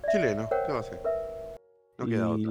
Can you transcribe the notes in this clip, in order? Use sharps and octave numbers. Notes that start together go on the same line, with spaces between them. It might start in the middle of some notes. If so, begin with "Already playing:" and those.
D5 E5
A#4 C5 C#5 F#5 G5
A#4 B4 E5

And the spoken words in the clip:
Chileno, ¿qué va a hacer? No queda otra.